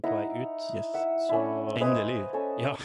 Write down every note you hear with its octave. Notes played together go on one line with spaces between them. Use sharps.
D#4 E4 F#5 A#5
E5 F#5
C#4 D4 E4
B4 C5 D#5 G#5
C#4 A4